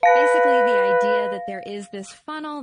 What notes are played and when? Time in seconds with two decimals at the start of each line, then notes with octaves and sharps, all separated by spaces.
0.03 B4 F5 A#6